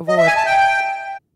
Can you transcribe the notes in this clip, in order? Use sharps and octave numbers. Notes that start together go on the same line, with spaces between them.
D#5
E5
G#5
A5
G5